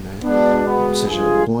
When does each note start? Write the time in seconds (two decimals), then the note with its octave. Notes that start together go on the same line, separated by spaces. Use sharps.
0.24 B2 G#3 B3 D4
0.67 B3
1.09 G2 F3 G#3 F4 G#4